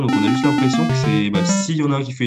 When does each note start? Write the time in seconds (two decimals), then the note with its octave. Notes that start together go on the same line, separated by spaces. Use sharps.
0.08 C4
0.13 D4
0.28 C4
0.44 D4
0.58 C4
0.74 A#3
0.90 C3
1.04 D3
1.35 F3
1.49 G3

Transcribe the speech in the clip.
Donc, on a juste l'impression que c'est, bah, s'il y en a un qui fait